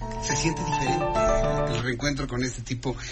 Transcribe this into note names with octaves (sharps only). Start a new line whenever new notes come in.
A3 A#5
A#5
D3 A5
A#5
D3 A#5
A5
F3 G5
D5
A3 E5
D5
D3 D5
D5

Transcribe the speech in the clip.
se siente diferente el, reencuentro con este tipo